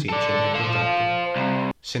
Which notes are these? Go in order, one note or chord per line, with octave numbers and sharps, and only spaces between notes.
A4 D5
C5 F5
C2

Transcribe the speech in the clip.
sì, ci entra in contatto, se